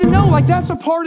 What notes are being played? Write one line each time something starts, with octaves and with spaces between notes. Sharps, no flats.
A#3
E3
F#2
D3
C3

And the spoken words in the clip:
to know, like, that's a part